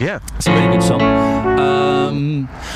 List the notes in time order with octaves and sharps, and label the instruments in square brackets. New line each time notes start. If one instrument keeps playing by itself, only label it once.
[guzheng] A2 F#3 C#4 [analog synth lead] F3
[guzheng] A3 [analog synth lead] C#4
[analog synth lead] F#4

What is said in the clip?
Yeah, it's a really good song. Um,